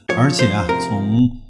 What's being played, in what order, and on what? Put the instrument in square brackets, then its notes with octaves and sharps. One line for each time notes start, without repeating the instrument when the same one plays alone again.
[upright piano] F3 [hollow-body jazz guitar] C#5
[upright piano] F3 [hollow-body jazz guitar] C5
[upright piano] C3 [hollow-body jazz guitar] A#4